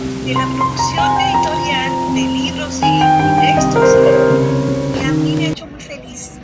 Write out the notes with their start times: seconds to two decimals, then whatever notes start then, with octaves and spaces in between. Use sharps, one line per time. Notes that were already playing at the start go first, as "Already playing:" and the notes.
Already playing: C2
0.24 C3
0.36 C6
0.60 F2 C6
0.79 A#5
0.98 F2 G#5
1.16 G5
1.34 F3 A#5
1.71 F3
2.08 F2
2.46 F2
2.82 D#3 G#5
3.01 G5
3.19 G2 G5
3.38 G5
3.56 C2 D#5
3.76 A#4
3.82 C5
3.94 C2
4.06 C#5
4.30 C#3
4.68 C#3
5.04 D#3